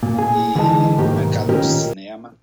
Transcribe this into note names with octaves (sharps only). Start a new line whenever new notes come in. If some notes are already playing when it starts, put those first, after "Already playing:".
A#2
G#4
D3 E3 G#3 A5
B1 G#2 D#3 A#3 G4
A#2 D#3 C#4 G4 A#4